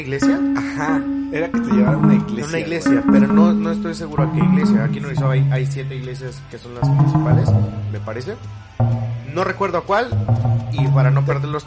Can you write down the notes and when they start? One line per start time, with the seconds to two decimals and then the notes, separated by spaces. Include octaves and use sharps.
0.22 C#4
0.88 C#4
1.54 A#3
1.71 G#3
1.88 D#3
2.03 G#3
2.86 C#4
3.08 G#3
3.30 G#3
4.18 D#3
4.41 F#3
4.63 G#3
4.78 C#3
4.84 D#3
5.17 C#3
6.82 C#3
6.99 D#3
7.15 D#3
7.31 A#2
7.48 G#2
8.80 A#2
10.12 G#2
10.28 A#2
10.45 A#2
10.78 C#3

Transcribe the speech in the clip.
iglesia. Ajá. Era que te llevara a una iglesia. a una iglesia, güey. pero no, no estoy seguro a qué iglesia. Aquí en Orizaba hay, hay siete iglesias que son las principales, me parece. No recuerdo a cuál, y para no perderlos